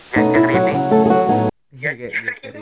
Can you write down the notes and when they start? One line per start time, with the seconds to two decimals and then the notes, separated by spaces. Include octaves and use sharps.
0.16 B2 A3 C#4 D#4
0.36 E4
0.54 F#3 F#4
0.72 C#3 F#3 C#4
0.91 A3 A4
1.06 G#4
1.10 F#3 F#4
1.29 A2 F#3 B3 D#4